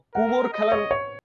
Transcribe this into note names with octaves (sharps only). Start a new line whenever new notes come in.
A#4 F#5
D#5
C#5
C#5